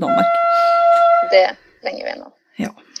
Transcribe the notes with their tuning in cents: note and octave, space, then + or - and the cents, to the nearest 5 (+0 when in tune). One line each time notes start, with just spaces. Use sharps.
F5 -40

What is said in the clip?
Danmark. Det trenger vi nå.